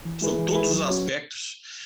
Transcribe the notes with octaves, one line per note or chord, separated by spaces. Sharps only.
E3
G#3 E4 G#4 B4
E3
G#3 E4 G#4 B4
F#3
C#4 F#4 C#5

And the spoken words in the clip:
sob todos os aspectos.